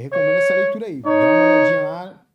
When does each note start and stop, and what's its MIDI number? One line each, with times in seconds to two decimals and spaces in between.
0.13 0.72 73
1.06 1.69 63
1.06 1.96 73